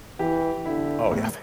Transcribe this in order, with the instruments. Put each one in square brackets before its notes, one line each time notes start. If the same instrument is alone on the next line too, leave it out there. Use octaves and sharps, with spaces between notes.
[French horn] E3 [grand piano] G4
[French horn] D3 [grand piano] E4
[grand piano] A2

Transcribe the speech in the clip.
Oh yeah,